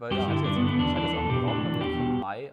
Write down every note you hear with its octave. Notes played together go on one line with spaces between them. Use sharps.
G2 G4
D3 E4
G2 D4
B3
D3
B3
E2 D4
E3 D4
E2 A4
B2 G4
A2 D4
E3
E2 G4
B2